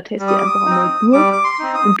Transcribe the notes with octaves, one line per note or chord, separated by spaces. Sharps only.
G3
D#6
D6
D#6
C4 D#4
G3 D6
D6
C6
C4 D#4
D#6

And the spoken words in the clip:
teste ich einfach einmal durch und